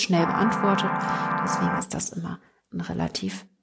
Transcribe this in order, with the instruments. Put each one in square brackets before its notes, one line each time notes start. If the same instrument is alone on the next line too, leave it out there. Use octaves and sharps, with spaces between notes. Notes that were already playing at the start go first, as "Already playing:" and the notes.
[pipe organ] D3 E3 F3 G3 A#3 C4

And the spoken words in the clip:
schnell beantwortet. Deswegen ist das immer ein relativ